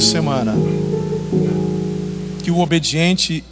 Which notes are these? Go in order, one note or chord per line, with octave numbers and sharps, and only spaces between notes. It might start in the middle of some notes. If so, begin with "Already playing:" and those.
Already playing: A2 F3 G#4
G#2 D#3 F#3 G#4
A4
A4
G#2 D#3 F#3 G#4
A4
G#4